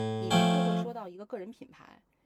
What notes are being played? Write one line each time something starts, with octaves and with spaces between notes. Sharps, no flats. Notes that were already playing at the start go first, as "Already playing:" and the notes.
Already playing: A2
F3 A3 C#4 G5